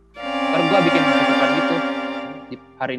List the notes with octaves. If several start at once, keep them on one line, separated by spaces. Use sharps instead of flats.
C4 C#4 A#4 D5 F5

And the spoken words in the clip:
gitu ntar gue bikin catatan gitu. Hari